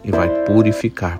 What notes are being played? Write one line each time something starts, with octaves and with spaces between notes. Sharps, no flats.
E4 C5 D5 E5